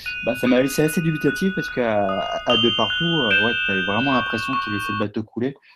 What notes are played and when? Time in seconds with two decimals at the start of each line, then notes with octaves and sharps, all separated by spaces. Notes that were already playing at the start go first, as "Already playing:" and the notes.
0.06 F#6 D#7 F7
0.47 D#6
0.87 F#6
1.28 F#6
1.68 F#6
2.09 D#6
2.50 D#6 F7 G7
2.90 F#6
3.31 G6 D7 E7
3.72 G6
4.12 C#6
4.53 C#6